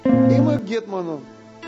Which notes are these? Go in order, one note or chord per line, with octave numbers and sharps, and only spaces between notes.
A#2 A#3 C4